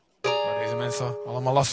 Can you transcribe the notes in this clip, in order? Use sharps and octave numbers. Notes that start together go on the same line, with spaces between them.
G#4 D5 A#5